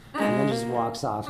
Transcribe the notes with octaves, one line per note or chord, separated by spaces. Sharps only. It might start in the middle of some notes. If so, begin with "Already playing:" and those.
G#3
A#3